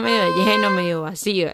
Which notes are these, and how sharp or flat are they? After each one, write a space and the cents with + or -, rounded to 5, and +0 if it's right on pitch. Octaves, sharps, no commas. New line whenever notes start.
C5 -10